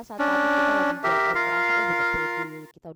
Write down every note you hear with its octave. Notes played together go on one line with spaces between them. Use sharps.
C#4 D4
G4 A#4 E5
F4 A#4 F5